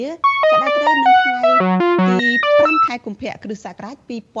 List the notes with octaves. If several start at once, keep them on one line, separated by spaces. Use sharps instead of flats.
C#6
D#5
D5
A#5
F#5
E5
F#3
F4
F#3
A#6
D5
E6